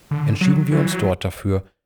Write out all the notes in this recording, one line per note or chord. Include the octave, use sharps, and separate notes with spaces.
D3
F#3
E3
F#3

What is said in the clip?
entschieden wir uns dort dafür,